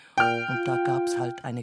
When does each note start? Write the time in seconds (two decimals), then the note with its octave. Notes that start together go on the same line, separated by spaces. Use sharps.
0.18 A#2 G5 F6
0.55 F4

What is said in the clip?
Und da gab's halt eine